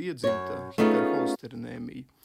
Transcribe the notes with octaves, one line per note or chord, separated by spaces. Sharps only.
F#2 C#5
A3 B3 C#4 D#4 F4 G#4